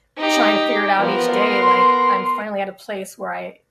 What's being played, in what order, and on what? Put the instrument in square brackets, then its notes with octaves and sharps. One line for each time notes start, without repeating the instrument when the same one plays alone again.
[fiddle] D#4 G4
[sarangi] F3 [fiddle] B3 A#4
[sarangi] C6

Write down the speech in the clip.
trying to figure it out each day. Like I'm finally at a place where I